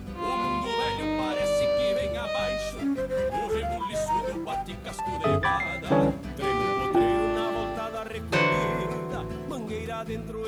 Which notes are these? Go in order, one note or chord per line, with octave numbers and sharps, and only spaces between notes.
F4
A#4
D#4
D5
D#5
C#4
C5
C5
G#5
A4
F5
B5
D#5
A#5
C5
E4
G5
A5
G1 F#2 G#4 A4 E5 D#6
G5 B5 D6 G#6 A6
C7
D3 E3 G3 C#4 D4 C#5
G4
D4 F4 G5
D3 E3 F#3 C5 F#5